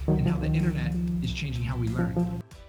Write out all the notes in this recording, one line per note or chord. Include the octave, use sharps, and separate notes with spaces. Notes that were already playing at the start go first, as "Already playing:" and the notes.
Already playing: C#2
D#3 F#3
C#2 F3
D#3
F3
F3
C2
A#2
F3 C#4
F3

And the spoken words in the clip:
and how the internet is changing how we learn.